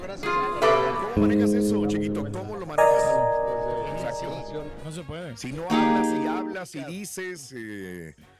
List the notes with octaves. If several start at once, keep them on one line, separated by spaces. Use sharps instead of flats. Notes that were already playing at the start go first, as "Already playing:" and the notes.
F4 G#4
B2 G4 A4 B4 C#5 E5
G#2
A#4 D5 D#5 G#5 A#5
A#3 D#4 G4 G#4